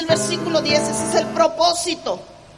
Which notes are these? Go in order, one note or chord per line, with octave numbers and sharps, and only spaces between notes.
C3 G#3
E3
C2 A3
C2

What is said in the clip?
el versículo 10, ese es el propósito.